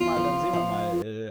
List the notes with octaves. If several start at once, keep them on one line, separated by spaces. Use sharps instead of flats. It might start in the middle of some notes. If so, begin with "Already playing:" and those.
Already playing: E2 F4
F3
F3